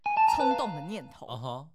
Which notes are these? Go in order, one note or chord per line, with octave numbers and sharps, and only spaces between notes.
G#5
A5
A#5
B4
F5